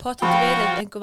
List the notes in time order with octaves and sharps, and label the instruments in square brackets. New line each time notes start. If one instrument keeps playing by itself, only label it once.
[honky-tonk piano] F3 F4 [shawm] F#4 [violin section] F5 G5 [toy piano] B5